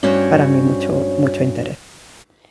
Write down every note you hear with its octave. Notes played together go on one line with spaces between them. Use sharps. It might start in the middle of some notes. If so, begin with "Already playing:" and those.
G2 C#4 F#4 C5 C#5 G5